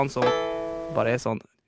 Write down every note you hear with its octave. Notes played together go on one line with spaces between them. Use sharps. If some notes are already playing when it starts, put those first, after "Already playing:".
E3 A4